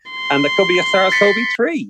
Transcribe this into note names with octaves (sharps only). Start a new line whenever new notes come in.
C6
A6 B6 C#7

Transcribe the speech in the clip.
and there could be a SARS-CoV-3.